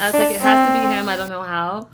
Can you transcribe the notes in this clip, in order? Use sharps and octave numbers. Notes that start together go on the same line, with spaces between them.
D4
C4